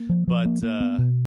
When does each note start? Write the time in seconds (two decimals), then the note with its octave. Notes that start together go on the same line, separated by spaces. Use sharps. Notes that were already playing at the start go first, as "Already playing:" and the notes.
Already playing: A#3
0.09 F3
0.28 F3
0.45 A#3
0.63 A#3
0.81 B3
0.98 B2